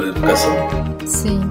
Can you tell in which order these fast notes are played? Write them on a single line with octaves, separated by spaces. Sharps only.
D#4 G#4 C#5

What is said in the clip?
da educação. Sim,